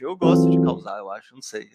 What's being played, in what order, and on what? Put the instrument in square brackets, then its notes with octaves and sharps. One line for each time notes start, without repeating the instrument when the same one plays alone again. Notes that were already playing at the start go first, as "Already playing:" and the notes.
[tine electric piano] E3 F#3 C4 F4 A4